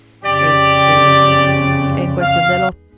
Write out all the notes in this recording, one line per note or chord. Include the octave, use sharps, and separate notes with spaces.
F2 C#3 G4 D5
F5